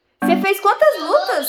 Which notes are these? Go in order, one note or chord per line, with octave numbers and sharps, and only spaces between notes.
G3 B3 D4